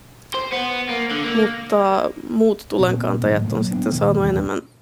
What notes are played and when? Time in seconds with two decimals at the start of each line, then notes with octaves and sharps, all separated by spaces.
0.35 C5
0.53 B3
0.89 A#3
1.11 D3
1.23 A#3
2.79 D2 A#2 C4
3.24 G#2 D3 F#3 A#3
3.44 A#2 F#3 A3 A#3
3.71 B3 D4
3.92 A#2 D#3
4.19 A1 E2 C3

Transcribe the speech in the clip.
Mutta muut tulenkantajat on sitten saanut enemmän